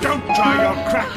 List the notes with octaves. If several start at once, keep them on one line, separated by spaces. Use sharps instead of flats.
G#4
G#5
C#4
E5